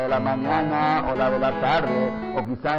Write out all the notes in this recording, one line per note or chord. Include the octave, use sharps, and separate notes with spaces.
A2
E3
C4
G#3
E3
A3
F#4